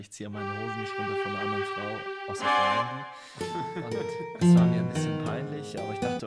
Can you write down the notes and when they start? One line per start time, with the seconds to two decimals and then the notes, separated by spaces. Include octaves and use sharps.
0.35 G4
2.41 C4 D4 D5 F#5 G#5 C6
3.41 A4
3.91 A#4
4.41 F3
4.57 B2
4.95 D#3
5.26 G#2
5.77 G4
6.02 B3